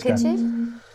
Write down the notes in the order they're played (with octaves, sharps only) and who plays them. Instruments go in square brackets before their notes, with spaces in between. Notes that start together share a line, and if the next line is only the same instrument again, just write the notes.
[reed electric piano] A#3